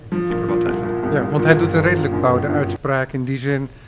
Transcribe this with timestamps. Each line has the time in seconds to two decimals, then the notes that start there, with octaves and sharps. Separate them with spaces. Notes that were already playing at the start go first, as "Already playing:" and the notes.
0.12 F3
0.30 A#2
0.48 A#2
0.66 C2
0.84 A#2
1.03 C2
1.21 C2
1.39 A#2
1.57 G1
1.76 G1
1.94 G1
2.12 F#2
2.30 G1
2.48 F#2